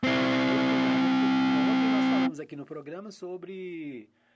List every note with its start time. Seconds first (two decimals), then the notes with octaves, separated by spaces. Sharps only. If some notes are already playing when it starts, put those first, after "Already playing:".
0.04 C4 E4